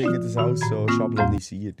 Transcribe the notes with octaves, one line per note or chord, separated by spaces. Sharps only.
F3 F4 D5
A#2 D#3 F#4
A2 A#5 B5 G#6
A#3 C4 F4 C#6 F6
E2 A2 G3 F5 C6 F6